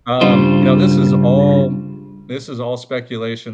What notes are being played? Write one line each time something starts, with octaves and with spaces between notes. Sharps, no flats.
G2 C#3 G3 D4 F4 C5